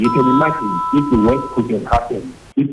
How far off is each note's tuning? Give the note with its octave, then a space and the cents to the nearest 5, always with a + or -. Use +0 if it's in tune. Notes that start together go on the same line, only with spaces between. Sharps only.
B5 +20 E6 +0